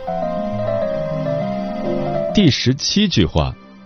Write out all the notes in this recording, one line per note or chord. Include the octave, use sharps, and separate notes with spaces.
F3 E5 F#5
A#3 D#5 F5
G#3
A2
D#5
G#3 D5 E5
F3 C#5 D#5
D#3
D#3
C3 D5 E5
G3 D#5 F5
A3
A3
D3
D3
F5
G#3 D5 E5
F3 D#5 F5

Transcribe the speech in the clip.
第十七句话：